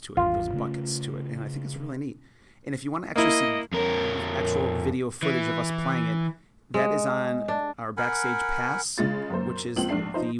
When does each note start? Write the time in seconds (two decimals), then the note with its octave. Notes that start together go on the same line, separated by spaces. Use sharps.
0.17 G#1 E2 G2 F4
0.53 C#3 A3 C#4
3.16 A#3 E4 D#5
3.73 F2 A#4
5.23 E3
6.74 G#3
7.48 D4
7.97 A#4 F#5 G#5 B5
8.98 C#3 G#3 F4 A6
9.30 F#2 A#3 C5
9.76 C#2 A#2 F3 C4 F#7
9.89 A#1 G#2 D4 C7
10.14 F3 D#4 C5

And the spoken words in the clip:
to it, those buckets to it, and I think it's really neat. And if you want to actually see actual video footage of us playing it, that is on our backstage pass, which is the